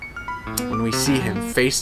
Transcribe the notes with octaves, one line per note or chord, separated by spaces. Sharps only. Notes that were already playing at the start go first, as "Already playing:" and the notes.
C#7
F6
B5
A2
B3
D6
C3
D#2
F#3
A#3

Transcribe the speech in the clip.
When we see him face